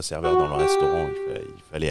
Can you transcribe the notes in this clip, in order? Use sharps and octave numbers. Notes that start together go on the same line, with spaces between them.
F#4
G4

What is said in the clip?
serveur dans le restaurant, il fallait, il fallait